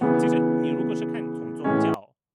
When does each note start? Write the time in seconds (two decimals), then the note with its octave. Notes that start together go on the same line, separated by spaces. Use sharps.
0.01 C#3 E3 B3
1.64 A2 E3 G#3 C#4